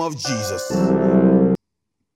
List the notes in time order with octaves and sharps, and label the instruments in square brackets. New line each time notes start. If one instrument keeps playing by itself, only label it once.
[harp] C5 D5 F#5
[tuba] C2 [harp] E3 F#3 A4